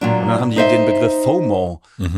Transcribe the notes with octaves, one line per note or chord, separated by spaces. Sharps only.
A#2 F#3 D4
D#4 C5 E5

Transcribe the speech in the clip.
und dann haben die den Begriff FOMO mhm.